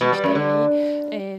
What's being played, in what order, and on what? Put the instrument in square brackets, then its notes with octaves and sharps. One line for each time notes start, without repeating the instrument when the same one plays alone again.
[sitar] B2
G3
F#2
D3